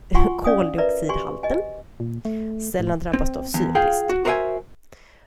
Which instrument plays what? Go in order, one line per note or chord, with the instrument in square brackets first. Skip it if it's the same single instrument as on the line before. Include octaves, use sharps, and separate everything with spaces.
[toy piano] F4 F#4 F#5 G#5 C6 C#6
C#4 D5 F5 G#5 D#6
A#4 B4 D5 E5 A#5
F#4 G4 G#5 C6 C#6
D#5 G#5
[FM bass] A#2
A3
A2
[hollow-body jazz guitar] C4
E2
F4 G#4 F5 G5
F#4
F#4 A#4 C5 D5 E5 G#5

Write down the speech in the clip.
koldioxidhalten. Cellerna drabbas då av syrebrist.